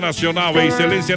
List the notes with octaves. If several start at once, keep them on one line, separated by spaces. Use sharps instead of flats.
B3 E4 B4